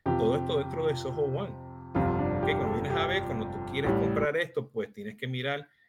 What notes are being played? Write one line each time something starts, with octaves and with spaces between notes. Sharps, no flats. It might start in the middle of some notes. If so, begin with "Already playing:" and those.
F2 C3 F3 G4
G1 F2 C3 F4
D4
G4
A4
G4
A1 A2 G3